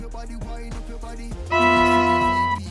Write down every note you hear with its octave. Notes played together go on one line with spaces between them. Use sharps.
B3 F4 E5 B5